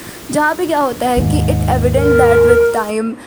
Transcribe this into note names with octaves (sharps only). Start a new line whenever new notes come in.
D#2 G#2
A#4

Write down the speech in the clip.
जहाँ पे क्या होता है कि it evident that with time